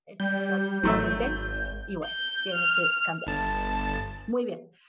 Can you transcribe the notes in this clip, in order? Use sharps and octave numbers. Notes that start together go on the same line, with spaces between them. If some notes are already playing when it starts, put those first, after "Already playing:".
G3 G6
G#1 F#3 A3 E5
G6
F6
G1 A5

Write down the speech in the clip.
Estos son datos de la OIT y bueno, tiene que cambiar. Muy bien.